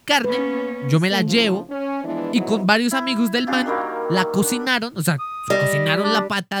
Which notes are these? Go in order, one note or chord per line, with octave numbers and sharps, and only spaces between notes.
A#3 B3 C#4 B4
A2 C#3 F3
C#4
E3 F3 G#3 B3 D4 E4
G#2 E3 F#3 B3 D#4 E4
E4
C#3 D4 F4 G4
D#3 F#3 G3 A#3
D4
D#6
G3 D#5
D4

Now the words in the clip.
carne, yo me la llevo y con varios amigos del man la cocinaron, o sea, cocinaron la pata